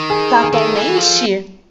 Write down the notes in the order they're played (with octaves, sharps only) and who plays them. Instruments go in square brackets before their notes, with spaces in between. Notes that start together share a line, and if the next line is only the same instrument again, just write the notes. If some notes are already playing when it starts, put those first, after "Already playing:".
Already playing: [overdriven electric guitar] D#3
[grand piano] G#4
G#4
[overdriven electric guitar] D#3 [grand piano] A4
[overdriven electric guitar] E3
F3